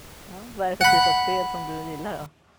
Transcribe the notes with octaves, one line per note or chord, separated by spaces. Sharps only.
F#5 B5